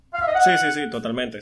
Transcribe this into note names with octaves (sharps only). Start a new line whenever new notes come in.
F5
E5
D#5
F#5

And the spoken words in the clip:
Sí, sí, sí, totalmente.